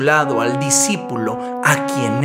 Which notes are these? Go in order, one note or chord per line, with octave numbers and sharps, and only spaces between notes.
C#4
B3
C#4